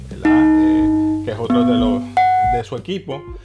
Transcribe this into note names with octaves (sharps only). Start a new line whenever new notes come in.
D#4
B3
F#5